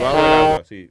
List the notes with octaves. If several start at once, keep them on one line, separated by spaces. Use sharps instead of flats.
D#3